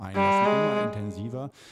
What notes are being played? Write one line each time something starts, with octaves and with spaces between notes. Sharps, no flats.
G3
G#3